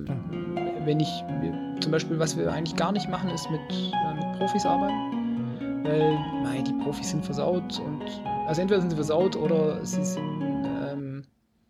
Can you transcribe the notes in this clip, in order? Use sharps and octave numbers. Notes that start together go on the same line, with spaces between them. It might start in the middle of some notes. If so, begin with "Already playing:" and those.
F2
F3
F2 F5
B3
F2
C#3
B3
F#3
D#2
C#3
D#2 A#5
F#3
D#2 F#5
A#5
C#3
B5
B3 A#5
F#3
B2 G#5
F#3
B2 G#5
C#4 G#5
B2 B5
A#3
B2
C#4
F2 A#5
G#5
D#3 B5
A#5
C#4
A#3
G#2 A#5
F#3
G#2
B3
B2 A#5
G#3 A#5
B2 G#5
B3
G#2
D#3
A#3 A#5
F#3
A#2
F#3
A#2 B5
C#4
B2 A#5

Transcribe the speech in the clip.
wenn ich, zum Beispiel, was wir eigentlich gar nicht machen, ist mit, äh, mit Profis arbeiten. Mhm. Weil, mei, die Profis sind versaut und, also entweder sind sie versaut oder sie sind, ähm,